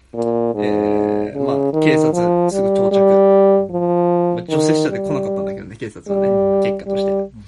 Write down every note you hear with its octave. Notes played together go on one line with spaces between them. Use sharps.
A#2
G#2
C#3
D#3
F3
G3
G3
F3
D#3
G3
G3
G3